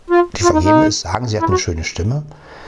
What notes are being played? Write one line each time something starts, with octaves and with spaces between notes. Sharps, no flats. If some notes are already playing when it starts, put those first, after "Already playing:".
F4
F4
D#4
D#4
E4
F#4